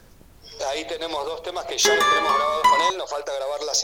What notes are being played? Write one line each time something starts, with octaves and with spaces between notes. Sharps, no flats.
G#4
D5
C#6
B5